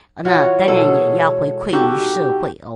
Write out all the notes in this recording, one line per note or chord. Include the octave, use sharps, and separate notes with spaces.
E3 F4 F#4 C#5
B2 G#3 G#4 A4
D#4 F#4 G4 A4